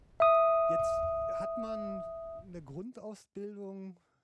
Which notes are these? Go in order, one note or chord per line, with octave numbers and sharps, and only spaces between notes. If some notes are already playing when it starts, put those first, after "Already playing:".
E5 D#6